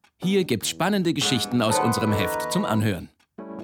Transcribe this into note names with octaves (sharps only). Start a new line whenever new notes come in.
G#2
D#3 B4 C5 F#5 A5 C6 D#6
D3 D#5 A#5 C#6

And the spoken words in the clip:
Hier gibt's spannende Geschichten aus unserem Heft zum Anhören.